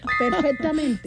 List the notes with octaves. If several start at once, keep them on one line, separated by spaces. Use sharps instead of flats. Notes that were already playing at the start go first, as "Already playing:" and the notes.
D#6 A6 B6 C7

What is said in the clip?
perfectamente.